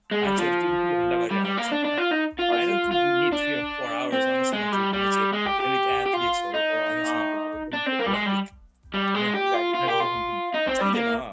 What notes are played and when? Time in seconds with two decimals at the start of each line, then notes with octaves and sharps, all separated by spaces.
0.11 G#3
0.25 G3
0.38 F3
1.31 G3
1.45 G3
1.58 A#3
1.72 D4
1.85 D4
1.98 F4
2.11 D#4
2.39 F4
2.52 F4
2.91 F4
3.32 D4
4.12 C4
4.53 G#3
4.72 G3
4.93 G3
5.33 G#3
5.46 G4
5.60 G4
6.06 G4
6.13 F4
6.54 D#4
7.74 D4
7.87 C4
8.00 A#3
8.07 G3
8.14 G#3
8.26 G3
8.94 G3
9.15 G#3
9.34 G4
9.54 F4
9.75 F4
9.88 G4
10.00 F4
10.54 D#4
10.68 C4
10.82 G3
10.95 A#3